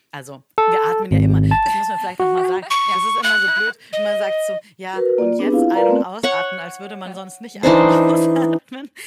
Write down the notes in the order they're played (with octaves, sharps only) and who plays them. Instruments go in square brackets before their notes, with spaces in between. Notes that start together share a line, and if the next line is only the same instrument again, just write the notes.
[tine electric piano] A4
G#1
A5
F#4
[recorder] C#6
F#6
D#5
[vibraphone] F#4 A#4 B4
A#3 F4 D5
B3 C4 D4 G4 G#4 B4
E4 F4 F5
F4 A#4 B4 D5 F5 A#5
A3 B3 C4 D5
[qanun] C#5 F#5 C#6
E3 D4 D#4 C5